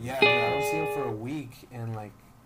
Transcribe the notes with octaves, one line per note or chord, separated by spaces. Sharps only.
G#4 D5